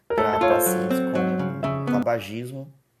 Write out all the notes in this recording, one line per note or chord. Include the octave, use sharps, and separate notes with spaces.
A#4
A3 A4
A4
F4 C#5
C5
F#3
C4
F#3
C#3
C#3 E5
B3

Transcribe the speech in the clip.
para pacientes com tabagismo,